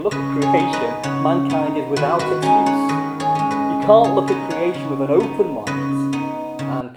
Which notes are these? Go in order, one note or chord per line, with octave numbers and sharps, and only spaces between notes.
C#3 B4 D#5
G#4 C#5
B3 D#4
B4 D#5
C#3 C#5 F#5
B3 D#4
D#3 F#4 B4
F#4 B4
G#3 C#4 D#4 G#4
C#5 F#5
D#3 B4 D#5
G#4 C#5
G#3 C#4
B4 D#5
C#3
G#4 C#5
B3 D#4 B4 D#5
C#5 F#5
C#3
B3 D#4
C#3 B4 D#5
B3 D#4
C#3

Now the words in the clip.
look at creation, mankind is without excuse. You can't look at creation with an open mind and